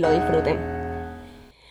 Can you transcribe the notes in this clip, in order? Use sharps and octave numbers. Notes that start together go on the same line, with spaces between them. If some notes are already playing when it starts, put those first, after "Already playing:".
E1 D#4 F#5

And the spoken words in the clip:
lo disfruten.